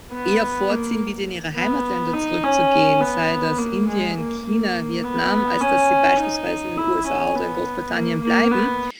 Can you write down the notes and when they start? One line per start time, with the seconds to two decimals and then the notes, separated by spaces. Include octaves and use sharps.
0.12 B3
0.70 A#3
1.56 B3
2.14 D#4
2.43 C#4
3.01 B3
3.59 A#3
3.88 G#3
4.17 A#3
4.46 A#3
5.04 B3
5.61 C#4
6.19 D#4
6.77 E4
7.06 C#4
7.36 B3
7.94 A#3
8.22 A#3
8.51 B3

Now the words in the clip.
eher vorziehen, wieder in ihre Heimatländer zurückzugehen, sei das Indien, China, Vietnam, als dass sie beispielsweise in den USA oder in Großbritannien bleiben,